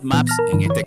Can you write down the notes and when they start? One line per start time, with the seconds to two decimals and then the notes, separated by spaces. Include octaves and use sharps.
0.13 A#2 E3 B3
0.27 A5 F6 A#6
0.39 A#4
0.53 G2 D3 E3
0.66 E3 C#5